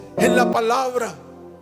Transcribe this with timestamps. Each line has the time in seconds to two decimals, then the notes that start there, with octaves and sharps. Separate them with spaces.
0.17 F#3 A#3 F4 A4 D#5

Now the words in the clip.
en la palabra.